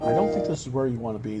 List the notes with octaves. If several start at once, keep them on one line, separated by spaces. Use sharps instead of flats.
F3 A#3 D#4 G5
F5
D5